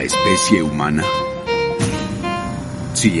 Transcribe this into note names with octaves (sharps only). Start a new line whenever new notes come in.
C5
C5
A#4
D#4
F4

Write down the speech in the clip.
especie humana? Si